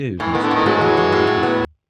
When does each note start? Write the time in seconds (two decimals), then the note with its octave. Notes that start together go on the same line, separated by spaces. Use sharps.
0.20 A2 E3
0.32 D#3 B3
0.43 D3
0.51 A2 D#3
0.66 F#3 G#3
0.81 E3
0.97 G#3
1.12 A2
1.27 A2
1.43 B3